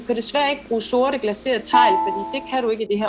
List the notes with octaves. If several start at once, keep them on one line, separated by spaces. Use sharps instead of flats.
E4 A5